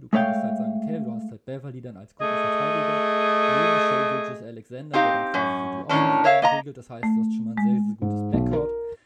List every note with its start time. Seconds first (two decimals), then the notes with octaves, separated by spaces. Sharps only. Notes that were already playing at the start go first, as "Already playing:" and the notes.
0.13 G#3 A3 C#5 F5 G5
2.21 A3 G#4 D#5
4.93 C4 D#4 G4 F5
5.34 F#2 C#4
5.89 A2 D#3 C#4 D4
6.24 A#4 C#5 E5 F5
6.42 A#3 D#5 A#5
7.03 A3
7.57 G#3
8.02 G#2
8.34 B1
8.53 A#4